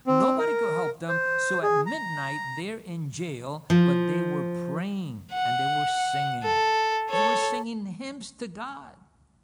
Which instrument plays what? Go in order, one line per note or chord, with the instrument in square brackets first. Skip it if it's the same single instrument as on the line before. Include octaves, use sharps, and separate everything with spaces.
[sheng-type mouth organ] C4
A#4
C5
G#4
A#5
[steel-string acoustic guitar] F3
[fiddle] F#5
A4
A4 C#5